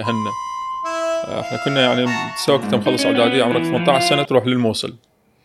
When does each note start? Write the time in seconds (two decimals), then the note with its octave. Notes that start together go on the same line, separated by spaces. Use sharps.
0.04 B5 C6
0.84 E4 E5
1.41 E5 F5
2.06 F#4 A5 A#5
2.48 A#2
2.63 G#2
2.86 D#4
2.99 C#4
3.15 B3
3.52 E3
3.77 F3
3.93 F4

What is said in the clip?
اهلنا إحنا كنا يعني سواء كنت مخلص اعداديه عمرك 18 سنة تروح للموصل.